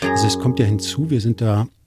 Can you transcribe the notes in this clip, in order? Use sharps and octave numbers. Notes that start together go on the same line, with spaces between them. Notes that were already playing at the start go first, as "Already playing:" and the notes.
F#2 G#4 A#5